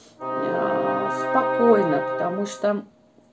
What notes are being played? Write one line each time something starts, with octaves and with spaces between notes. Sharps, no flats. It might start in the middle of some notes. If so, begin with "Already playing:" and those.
C3 D#4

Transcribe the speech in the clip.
а, спокойно, потому что